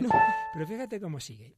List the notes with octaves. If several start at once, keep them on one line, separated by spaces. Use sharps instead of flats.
A5